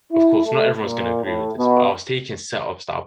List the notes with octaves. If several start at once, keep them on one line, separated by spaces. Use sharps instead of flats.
E4
A3
A#2
A2
B2